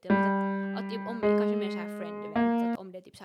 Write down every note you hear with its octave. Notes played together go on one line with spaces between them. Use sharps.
G3
G#3
A#3